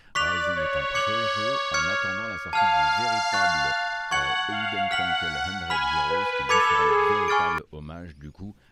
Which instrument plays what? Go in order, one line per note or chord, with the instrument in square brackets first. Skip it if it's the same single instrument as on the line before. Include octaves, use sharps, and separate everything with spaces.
[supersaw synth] D5 [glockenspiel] C#6 F#6 B6 F7
[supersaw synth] C#5
[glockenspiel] D6 G#6 C#7 F#7
F6 G#6 C#7
[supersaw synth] F5 [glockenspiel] A5 F6 G#6
[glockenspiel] C#6 F#6 A6
[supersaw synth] F#5 [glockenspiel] C#6 G#6 C#7 F#7
[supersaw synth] F5
[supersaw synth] F#5 [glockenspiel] F6 B6 F#7
[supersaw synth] G#5 [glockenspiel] B5 F6 B6 F#7
[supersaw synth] B4
[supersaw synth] A4 [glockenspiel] B5 D6 G#6 C#7 F7
[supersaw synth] G#4
[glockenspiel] G#5 C#6 F6 A6 D7